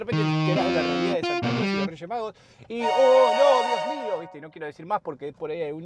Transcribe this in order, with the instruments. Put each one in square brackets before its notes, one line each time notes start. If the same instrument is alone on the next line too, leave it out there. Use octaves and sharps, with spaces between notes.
[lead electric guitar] D#3
C4 F4
F4
B2 A#3
G3
[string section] C#5 D#5 F#5 A#5